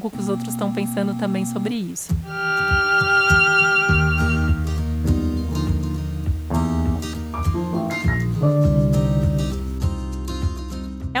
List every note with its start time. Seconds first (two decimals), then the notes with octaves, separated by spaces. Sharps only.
0.13 B2 A#3 C4
2.29 G4 F6
5.04 B1 F2 D#3 G3 B3
5.49 A#2 D3 D#3 F3
6.50 E2
7.34 D6
7.54 F3
7.73 A1
7.90 C7
8.08 A#6
8.41 D3 D5